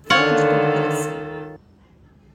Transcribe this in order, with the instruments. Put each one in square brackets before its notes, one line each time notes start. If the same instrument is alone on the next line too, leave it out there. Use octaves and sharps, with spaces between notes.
[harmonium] D3 [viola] D#3 A4 [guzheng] F4 C#5 F#5